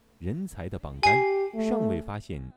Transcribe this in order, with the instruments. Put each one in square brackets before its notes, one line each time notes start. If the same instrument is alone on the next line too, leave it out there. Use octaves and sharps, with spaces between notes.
[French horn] G4 [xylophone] G#5 C7
[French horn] A3